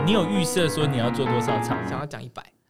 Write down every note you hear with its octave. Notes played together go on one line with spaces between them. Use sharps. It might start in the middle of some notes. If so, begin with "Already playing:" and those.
Already playing: G#2 G3 A#4
B3
B3
G2
C2
A#2
A#2 A4
A#2 G#4
F#2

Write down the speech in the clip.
你有预设说你要做多少场吗想？要讲一百。